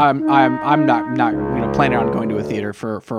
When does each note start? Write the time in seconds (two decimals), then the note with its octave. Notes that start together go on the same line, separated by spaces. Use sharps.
0.19 D#4
1.32 C#2
2.24 D2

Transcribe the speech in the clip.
I'm I'm I'm not not you know planning on going to a theater for for